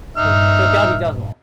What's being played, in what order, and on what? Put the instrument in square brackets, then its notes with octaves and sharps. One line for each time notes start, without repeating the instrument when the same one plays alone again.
[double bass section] G2 A#2 [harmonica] D#4 E5 F6